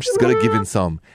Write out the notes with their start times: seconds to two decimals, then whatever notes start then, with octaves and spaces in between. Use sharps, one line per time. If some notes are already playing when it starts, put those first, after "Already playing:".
0.06 B4
0.12 G4
0.17 A#4
0.23 F4
0.29 A4